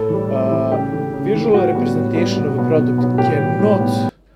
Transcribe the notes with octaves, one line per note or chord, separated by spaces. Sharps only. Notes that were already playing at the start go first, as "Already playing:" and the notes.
Already playing: A2 A4
E3 G3
A2
E3 G3
C#3 G4
E3 A3
C#3
E3 A3
A2 F#4
G3 B3
A2
G3 B3
B2
F#3 B3
B2
F#3 B3
A2 G4
G3 B3
A2
G3 B3